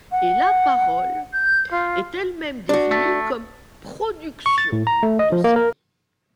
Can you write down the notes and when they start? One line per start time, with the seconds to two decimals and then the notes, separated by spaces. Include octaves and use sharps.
0.11 F#5
1.33 G6
1.71 F4
2.69 D4 F#4
2.91 A3
4.46 C#6
4.58 A6
4.72 A2
4.87 A#5
5.03 A3
5.19 D#5
5.32 F3
5.44 A#3
5.56 A#4